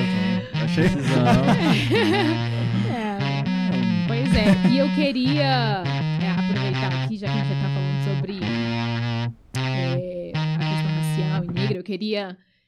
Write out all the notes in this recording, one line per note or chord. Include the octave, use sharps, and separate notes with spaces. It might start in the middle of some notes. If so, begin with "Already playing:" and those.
Already playing: F#3
D#3
F3
F#3
D#3
F3
F#3
F3
C3
A#2
G#2
A#2
C#3
F#3
F#3
F#3
F3
C#3
F#3
D#3
C#3
C#3
D#3
F3
F#3
C3
C3
C3
C#3
C#3
G#2
A#2
C3
D#3
D#3
C3